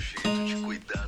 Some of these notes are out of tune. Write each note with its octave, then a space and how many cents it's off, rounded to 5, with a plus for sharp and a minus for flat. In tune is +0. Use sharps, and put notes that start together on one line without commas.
G#3 +20 D#5 +0 A#5 +0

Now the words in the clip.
jeito de cuidar